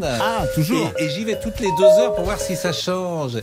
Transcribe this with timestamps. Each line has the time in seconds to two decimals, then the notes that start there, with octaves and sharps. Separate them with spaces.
0.20 C5
0.43 C5
0.74 A#4
0.95 C5
1.33 C#5
1.66 A#5
1.82 D#5
2.00 G#4
2.17 C#5
2.41 C#5
2.66 A4